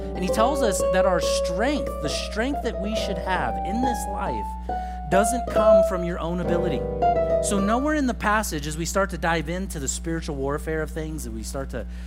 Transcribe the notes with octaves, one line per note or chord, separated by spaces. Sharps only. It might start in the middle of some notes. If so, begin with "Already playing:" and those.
Already playing: F#2 D3 G3
G4
C5
C#5
C#5
C#5
D5
C#5
D5
E5
D#5
F5
E5
D#5
E5
G2 D#3 F#3 B3 D#5
F#5
G5
G#5
A5
F#5
F5
D#5
E5
G#2 D#3 G3 B3
F5
E5
D#5
D#5
D5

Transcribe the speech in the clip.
And he tells us that our strength, the strength that we should have in this life, doesn't come from your own ability. So, nowhere in the passage, as we start to dive into the spiritual warfare of things, and we start to